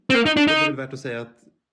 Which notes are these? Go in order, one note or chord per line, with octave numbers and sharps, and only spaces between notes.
C4
A#3
D#4
D4
D#4